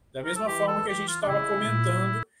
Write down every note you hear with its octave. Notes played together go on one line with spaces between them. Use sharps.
A#4
A4
E3 G4
A4
G4
F4
D4
C#3 E4
A#2